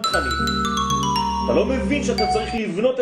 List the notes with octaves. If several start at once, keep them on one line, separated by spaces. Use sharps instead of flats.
E6
C#2 F#6
E6
C#3 G3 A#3
E6
C#2 D6
C#6
C#3 G3 A#3 C#6
B5
C#2 A#5
C#3 G3 A#3
C#2
C#3 G3 A#3
B1 F#5